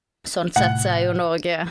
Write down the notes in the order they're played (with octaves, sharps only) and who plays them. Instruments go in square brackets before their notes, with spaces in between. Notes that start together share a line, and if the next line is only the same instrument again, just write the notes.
[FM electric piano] C2 A2 [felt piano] F#5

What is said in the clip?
Sånn sett så er jo Norge